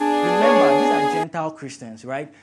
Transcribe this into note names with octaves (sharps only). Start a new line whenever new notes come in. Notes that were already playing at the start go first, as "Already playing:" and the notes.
Already playing: B3 D4 G#4
C#5